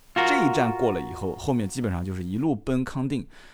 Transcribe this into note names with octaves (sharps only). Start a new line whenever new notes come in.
F4 F#4 A#4